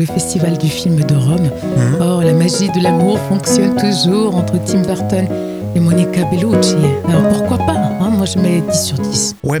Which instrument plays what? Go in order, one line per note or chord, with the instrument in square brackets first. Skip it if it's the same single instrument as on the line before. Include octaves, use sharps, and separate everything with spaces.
[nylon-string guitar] E2 F#5
D#3 F#3
E2
D#3 F#3
E2 F#5
E5
D#3 F#3
C#5
C#3 B4
E3 B3
C#3 A#4
G#5
E3 B3 G#5
F#5
C#3 E5
E3 B3
C#3 F#5
E3 B3
G#2 E5
F#3 A#3 D#4
G#2 F#5
F#3 A#3 D#4
G#2
F#3 A#3 D#4
G#2 G#5
C#5
F#3 A#3 D#4 B4
A#4
F#2 G#4
E4
C#3 G#3 C#5
D#5
F#2
G#5
C#3 G#3 F#5
F#5
F#2 E5
C#3 G#3
F#2 D#5
C#3 G#3 B4
A#4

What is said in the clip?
le festival du film de Rome. Mhm. Oh, la magie de l'amour fonctionne toujours entre Tim Burton et Monica Bellucci. Alors pourquoi pas hein? Moi, je mets 10 sur 10. Ouais,